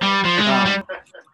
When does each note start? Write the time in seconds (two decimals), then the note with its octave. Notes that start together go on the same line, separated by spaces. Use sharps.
0.03 G3
0.25 F3
0.38 G#3
0.49 G3
0.66 G3